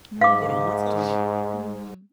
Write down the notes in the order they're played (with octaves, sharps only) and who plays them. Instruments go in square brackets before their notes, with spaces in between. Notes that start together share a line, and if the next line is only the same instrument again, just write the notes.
[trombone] G#2 [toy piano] F5 D6